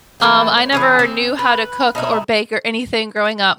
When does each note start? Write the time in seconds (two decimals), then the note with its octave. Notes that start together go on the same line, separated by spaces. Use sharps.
0.20 E3 A3 C4 G4
0.57 C#5
0.72 E3 C#4 G#4
0.99 C4
1.39 B4
1.95 B2 D#4 E4